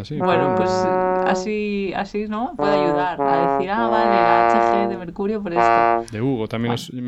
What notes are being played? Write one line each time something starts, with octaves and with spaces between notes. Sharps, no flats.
F#3
D3
C#3
A#2
A#2